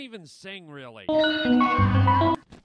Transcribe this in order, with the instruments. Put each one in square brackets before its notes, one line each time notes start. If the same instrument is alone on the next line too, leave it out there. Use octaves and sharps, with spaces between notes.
[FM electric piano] D#4
F#6
B3
C#6
G2
C4
B5
E4